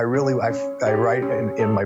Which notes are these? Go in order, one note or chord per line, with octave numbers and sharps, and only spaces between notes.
C#4
C#4
G4
C#4
A4